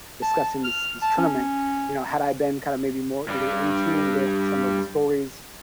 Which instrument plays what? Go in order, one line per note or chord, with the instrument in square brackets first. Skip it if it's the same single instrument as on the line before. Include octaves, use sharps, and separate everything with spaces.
[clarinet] A5
F6
A5
C#4
[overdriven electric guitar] G2 G3